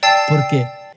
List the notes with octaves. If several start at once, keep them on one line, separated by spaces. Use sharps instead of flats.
D5 G5 A5 E6 A6 C7